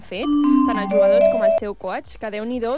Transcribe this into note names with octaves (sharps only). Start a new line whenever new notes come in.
D4
C4
G3
D5
E5